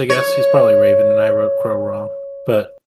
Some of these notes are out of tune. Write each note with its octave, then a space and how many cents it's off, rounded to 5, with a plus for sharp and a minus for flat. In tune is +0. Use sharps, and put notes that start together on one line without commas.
C#5 +0